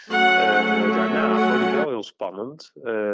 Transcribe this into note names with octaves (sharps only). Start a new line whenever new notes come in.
F#3 A3 C#4 F#5
F#5
E5
F#5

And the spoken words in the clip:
Uh, daarnaast wordt het wel heel spannend.